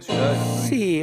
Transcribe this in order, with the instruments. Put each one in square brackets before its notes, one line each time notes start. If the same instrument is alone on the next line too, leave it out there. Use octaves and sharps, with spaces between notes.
[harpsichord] F2 A#2 D3 G#3 C4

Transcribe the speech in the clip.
ciudad, en la provincia? Sí,